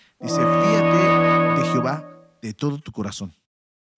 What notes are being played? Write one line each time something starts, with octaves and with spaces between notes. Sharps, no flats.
E3 B3 D4 C#5 D#5